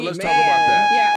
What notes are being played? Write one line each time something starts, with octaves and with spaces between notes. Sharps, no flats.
G#5